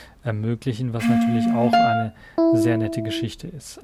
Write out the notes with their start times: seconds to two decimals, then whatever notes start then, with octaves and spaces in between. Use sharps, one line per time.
1.01 A#3
1.73 F5
2.38 E4